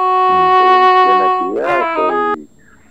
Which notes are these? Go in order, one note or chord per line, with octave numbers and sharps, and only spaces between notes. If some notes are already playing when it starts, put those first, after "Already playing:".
Already playing: F#4
F4
E4
D#4
G#4